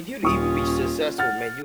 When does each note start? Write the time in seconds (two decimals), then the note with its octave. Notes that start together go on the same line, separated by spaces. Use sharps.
0.23 D#1 C#4 F4 C#6 D#6
1.18 F#5 F6 A6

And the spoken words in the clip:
you to even be successful, man. You